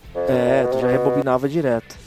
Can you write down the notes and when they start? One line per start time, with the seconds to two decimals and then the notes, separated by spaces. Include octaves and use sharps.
0.15 F2
0.31 F#2
0.46 A#2
0.62 B2
0.72 C3
0.82 B2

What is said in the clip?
É, tu já rebobinava direto.